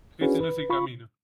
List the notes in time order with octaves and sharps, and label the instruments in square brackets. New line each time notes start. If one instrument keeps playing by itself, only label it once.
[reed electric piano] C#4 D4 E4 F#4 G#4 B4
B4
F4 B5 C#6